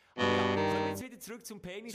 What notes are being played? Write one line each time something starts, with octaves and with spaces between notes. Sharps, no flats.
G2 B2
D#3